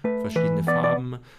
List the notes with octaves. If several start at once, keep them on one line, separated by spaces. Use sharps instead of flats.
A3 B4
E3 B4
B3 D5
D5